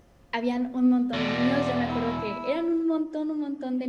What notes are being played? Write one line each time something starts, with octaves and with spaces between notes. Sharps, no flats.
E2 B2 D5
E4